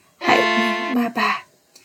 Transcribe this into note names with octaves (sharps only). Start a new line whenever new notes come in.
A3 F4